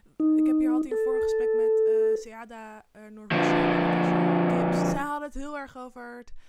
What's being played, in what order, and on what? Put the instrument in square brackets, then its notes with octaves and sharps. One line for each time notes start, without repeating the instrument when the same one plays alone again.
[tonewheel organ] D#4
A4
[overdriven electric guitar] D3 F3